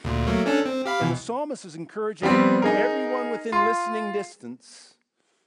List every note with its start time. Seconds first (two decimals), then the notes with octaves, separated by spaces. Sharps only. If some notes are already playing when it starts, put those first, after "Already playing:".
0.04 D2 A#2
0.27 F#3 A3 A#3
0.46 C#4 D4 A4
0.66 C4
0.86 G4 F5 B5
1.01 B2 E3
2.22 F3 G3 B3 C4
2.62 D#4 G#4 A#4
3.52 F4 C6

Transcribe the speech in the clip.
And the psalmist is encouraging everyone within listening distance